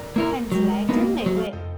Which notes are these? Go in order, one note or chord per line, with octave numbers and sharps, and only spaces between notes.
A#3 E4 A#4
F#3 G#3
A#3 B3 D#4
F#3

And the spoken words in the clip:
看起来真美味。